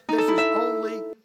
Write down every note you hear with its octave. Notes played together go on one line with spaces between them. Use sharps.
D#4
A4
E4
E5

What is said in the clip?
This is only